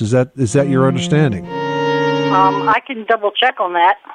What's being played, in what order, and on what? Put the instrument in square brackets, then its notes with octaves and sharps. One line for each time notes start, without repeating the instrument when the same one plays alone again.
[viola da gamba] F3
D3 C#4 A#4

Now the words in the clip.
Is that is that your understanding? Um, I can double check on that.